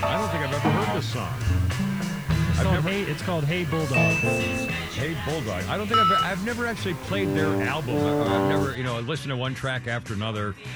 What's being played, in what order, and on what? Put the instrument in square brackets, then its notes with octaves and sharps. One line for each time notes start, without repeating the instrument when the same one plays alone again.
[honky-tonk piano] D5 E5 A5 A#5 C#6 D#6
G#2 D#3 A3 D#5 F#5 D7
[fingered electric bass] F2 C#4
G3
D#2 D#3 E3
E2 A#2 D#3 F3
[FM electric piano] C#5
[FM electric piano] E3 A3 D#5 [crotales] E7
[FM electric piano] A#2 A3 C4
[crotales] E6
[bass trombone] G2
D3
G2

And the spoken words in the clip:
I don't think I've ever heard this song. It's I've called, never- hey, it's called Hey Bulldog. Hey Bulldog. I don't think I've I've never actually played their album. I've never you know listened to one track after another.